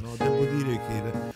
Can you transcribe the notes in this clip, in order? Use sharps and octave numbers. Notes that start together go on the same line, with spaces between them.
A#2 G#4
A#2